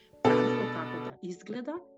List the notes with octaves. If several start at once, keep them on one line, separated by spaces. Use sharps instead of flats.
B2 B3 D4 A4